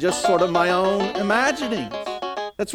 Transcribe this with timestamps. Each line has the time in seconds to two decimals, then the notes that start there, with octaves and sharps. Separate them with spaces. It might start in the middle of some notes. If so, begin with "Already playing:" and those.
0.09 B3 D4
0.24 G#3 F5
0.39 D4
0.55 G#3 F5
0.69 D4 C#5
0.84 F#3 C#5
1.00 B3 D4 A4
1.15 F#3 F#4
1.30 B3 D4
1.46 F3 A4
1.62 G#3 C#4
1.77 F3
1.91 G#3 C#4
2.06 G#3 F#4
2.22 C#4 F#4
2.37 G#3 G#4